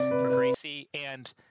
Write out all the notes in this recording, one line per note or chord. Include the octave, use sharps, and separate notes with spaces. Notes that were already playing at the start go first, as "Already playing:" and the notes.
Already playing: C3 D5
C3 B4
B4